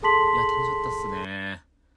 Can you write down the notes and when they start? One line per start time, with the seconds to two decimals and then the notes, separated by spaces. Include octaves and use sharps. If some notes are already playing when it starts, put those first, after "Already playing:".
0.02 G#4 A4 A5 C6 B6 F#7